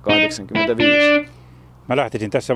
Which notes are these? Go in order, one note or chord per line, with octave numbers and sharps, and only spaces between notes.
D#4
E4
D4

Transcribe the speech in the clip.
1985. Mä lähtisin tässä